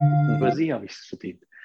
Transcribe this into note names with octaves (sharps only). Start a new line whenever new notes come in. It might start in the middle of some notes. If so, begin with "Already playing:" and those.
Already playing: D3 F5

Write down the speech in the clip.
mhm. über sie habe ich es verdient.